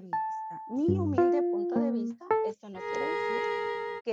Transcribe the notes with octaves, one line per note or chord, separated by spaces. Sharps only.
A5
G2
F4
A#3
A4
G#4 A#4